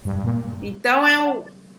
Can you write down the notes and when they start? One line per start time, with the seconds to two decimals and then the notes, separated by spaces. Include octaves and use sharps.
0.05 G2
0.16 G2
0.24 A#2